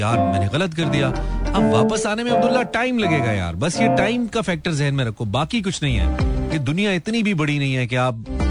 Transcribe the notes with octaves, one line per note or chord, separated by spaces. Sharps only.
G2 F3 C4 F4
E2 E3 G3
D3 A3 D4
D2 D3 F3 A#3 F4
G2 E3 A#3 E4
C3 F3 A#3 D4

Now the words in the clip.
यार, मैंने गलत कर दिया, अब वापस आने में अब्दुल्ला टाइम लगेगा यार। बस ये टाइम का फैक्टर जहन में रखो, बाकी कुछ नहीं है। ये दुनिया इतनी भी बड़ी नहीं है कि आप